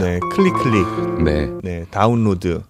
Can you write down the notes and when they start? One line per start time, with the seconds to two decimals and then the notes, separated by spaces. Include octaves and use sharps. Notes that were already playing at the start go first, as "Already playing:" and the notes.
0.21 F3 C#6
0.38 C6
0.47 A2
0.55 C#6
0.72 A2 D6
0.97 F3
1.22 F3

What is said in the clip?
네, 클릭 클릭. 네. 네, 다운로드.